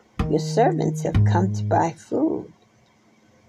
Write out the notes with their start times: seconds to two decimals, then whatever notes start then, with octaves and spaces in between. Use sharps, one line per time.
0.19 D#3
1.14 G#2